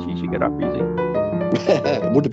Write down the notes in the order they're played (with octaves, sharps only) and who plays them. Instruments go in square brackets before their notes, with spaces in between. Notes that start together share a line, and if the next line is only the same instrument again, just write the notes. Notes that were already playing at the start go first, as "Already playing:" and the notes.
Already playing: [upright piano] F2
F3
D2
D3
D2 D5
F3 A#4
D2 B4
G#2 D#5
F3
D5
F3
G#2 D5
G#2 B4
F3 D#5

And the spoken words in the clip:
Jeez, you get up easy. it would have